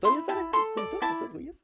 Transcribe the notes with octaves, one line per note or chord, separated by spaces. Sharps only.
E4 C6
E4 A5
A4 C6
D5
E4 A5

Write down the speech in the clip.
¿Todavía están juntos esos güeyes?